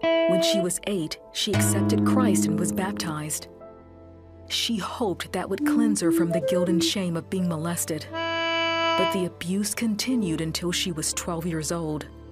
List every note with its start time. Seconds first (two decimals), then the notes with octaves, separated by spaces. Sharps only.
0.03 E4
1.53 G#2 E4
5.59 D4
6.03 E4
6.30 E5
6.42 C5
6.68 E4
8.11 E4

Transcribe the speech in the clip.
When she was eight, she accepted Christ and was baptized. She hoped that would cleanse her from the guilt and shame of being molested. But the abuse continued until she was 12 years old.